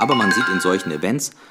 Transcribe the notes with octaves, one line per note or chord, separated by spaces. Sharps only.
G5
C6
G#6
G6
F6